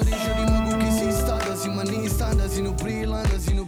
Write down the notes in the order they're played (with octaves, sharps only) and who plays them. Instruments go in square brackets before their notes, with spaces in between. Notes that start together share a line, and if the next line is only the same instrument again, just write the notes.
[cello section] A3 [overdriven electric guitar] E5
[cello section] G#2 [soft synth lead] G4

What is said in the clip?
dici rima con chi si stata Si mi ne standa, si non brillante Si non